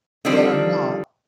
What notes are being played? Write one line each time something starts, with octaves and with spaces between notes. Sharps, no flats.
D3 D#3 F3 G3 C4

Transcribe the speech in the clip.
but I'm not.